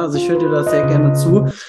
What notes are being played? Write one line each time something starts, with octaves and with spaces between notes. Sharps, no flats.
F4
B4
D#5
C#3
D#5
C3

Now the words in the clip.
Also ich höre dir da sehr gerne zu.